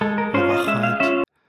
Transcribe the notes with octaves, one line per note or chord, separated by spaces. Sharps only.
G#3 A4
A#4
C#4 F4 C5
D#5
G#3 E5
F5
C#4 F4 E5